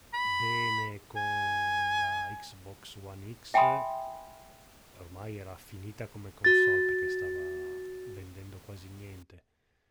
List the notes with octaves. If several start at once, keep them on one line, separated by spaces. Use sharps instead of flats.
B5
G#5
E5 G5 G#5 B5 C6 D#6
F#4 A6